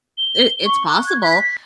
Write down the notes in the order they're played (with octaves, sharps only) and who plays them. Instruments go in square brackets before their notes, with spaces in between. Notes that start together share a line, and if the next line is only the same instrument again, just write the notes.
[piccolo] G7
C#6
F#6
G#6
B6